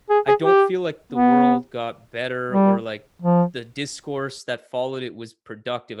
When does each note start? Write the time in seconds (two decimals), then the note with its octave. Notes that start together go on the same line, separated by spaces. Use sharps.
0.09 G#4
0.28 G#4
0.42 G4
1.12 B3
2.52 G3
3.22 F3